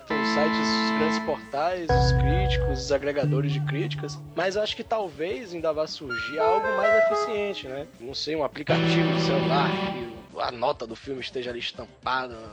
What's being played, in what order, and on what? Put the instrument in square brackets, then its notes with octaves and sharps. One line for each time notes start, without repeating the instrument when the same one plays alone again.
[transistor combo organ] A3 E4 A4 B5 C6
[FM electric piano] A#1 E2 C3 B4 F#5 G#6
D3
[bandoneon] F6
A4
C5
E5
G#4
[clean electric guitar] E3 [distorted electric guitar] F#3 G3